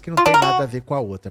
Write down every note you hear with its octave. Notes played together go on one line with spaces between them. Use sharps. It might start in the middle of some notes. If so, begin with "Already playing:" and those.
F4
D4
A#4
F#4